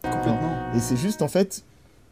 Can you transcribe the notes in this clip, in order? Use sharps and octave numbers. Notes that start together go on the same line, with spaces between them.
A#1 B2 D#4 F#4 C5 F#5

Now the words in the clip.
Complètement. Et c'est juste, en fait,